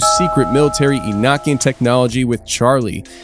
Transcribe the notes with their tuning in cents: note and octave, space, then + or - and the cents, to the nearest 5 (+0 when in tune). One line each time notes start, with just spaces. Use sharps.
D#5 +20 G#5 +0 E6 +0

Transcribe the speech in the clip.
Secret Military Enochian Technology with Charlie.